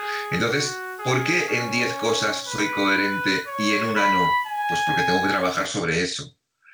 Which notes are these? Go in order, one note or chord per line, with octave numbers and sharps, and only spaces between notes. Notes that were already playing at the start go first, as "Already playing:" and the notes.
Already playing: G#4
F#4
G#4
C#4
B4
C#5
B5
G#5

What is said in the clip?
Entonces, ¿por qué en 10 cosas soy coherente y en una no? Pues porque tengo que trabajar sobre eso.